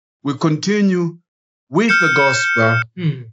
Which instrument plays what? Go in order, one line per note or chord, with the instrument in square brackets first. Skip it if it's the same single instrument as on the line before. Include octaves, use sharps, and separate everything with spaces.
[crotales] F6 G6 C#7 E7